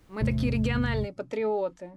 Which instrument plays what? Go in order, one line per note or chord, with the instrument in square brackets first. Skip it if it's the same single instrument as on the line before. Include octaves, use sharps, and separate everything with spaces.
[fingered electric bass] A1 E2 C3 A3